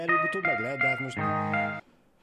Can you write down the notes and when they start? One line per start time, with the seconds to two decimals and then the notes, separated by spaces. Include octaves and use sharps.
0.09 D#5
0.45 F5
0.81 F5
1.17 G#2 D#3 G#3 D#4
1.54 F5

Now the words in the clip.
előbb-utóbb meg lehet, de hát most